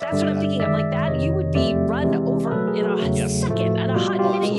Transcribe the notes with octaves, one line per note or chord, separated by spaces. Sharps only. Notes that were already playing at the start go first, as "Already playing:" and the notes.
Already playing: D5 E5
G2 D3 G3
F#2 D#3 G#3 D5 E5
F2 C3 D#3 C#5 D#5
E2 C3 F3 A3 D5 E5
C3 E3 G#3
A#4
B2 F#3 A3 A4 B4
G#4 A#4
F#4
E2 C#3 F#3 A3
A2 F3 A3
B2 G3 F4
F4 G4
G#3